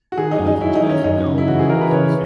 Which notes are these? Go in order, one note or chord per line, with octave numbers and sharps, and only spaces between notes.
F#4
D#3 G#4
D#4
F#2
D#4
F#3 E4
D#4
D#3
C#4
F#2 D#4
C#3
E4
E3 F#4
G#4
E3 A#4
B4
C#3 C#5